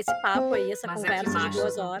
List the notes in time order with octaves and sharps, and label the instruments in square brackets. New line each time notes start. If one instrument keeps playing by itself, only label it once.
[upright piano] F5
C4
B4
A6
G2
B4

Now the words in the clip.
esse papo aí, essa Mas conversa é de duas horas.